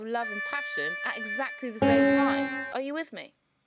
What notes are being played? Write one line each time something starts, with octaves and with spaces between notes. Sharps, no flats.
D5
C4 C#4